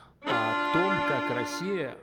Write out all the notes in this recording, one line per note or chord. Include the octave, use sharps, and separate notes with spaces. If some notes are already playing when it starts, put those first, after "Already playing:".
D4 F4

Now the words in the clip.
о том, как Россия